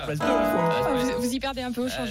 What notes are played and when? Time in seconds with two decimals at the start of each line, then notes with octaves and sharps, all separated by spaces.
0.20 G#3 A#3 B3 D4 E4
0.57 B4 A#5 B5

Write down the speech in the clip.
place deux à la fois. Ah, Ah, vous, vous y perdez un peu au change.